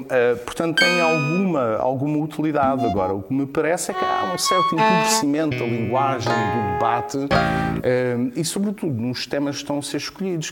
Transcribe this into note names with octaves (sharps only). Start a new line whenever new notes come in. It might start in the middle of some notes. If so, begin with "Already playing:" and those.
B3 D#6 G6 C#7
C4
F5
D#4 G#5
F#4
C#6
A3 A5
B2
F4
D#4 F4 G#4
A1 E2 C3 G4 C#5 D#5 F5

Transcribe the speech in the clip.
Uh, portanto, tem alguma, alguma utilidade. Agora, o que me parece é que há um certo empobrecimento da linguagem, do debate, e, sobretudo, nos temas que estão a ser escolhidos.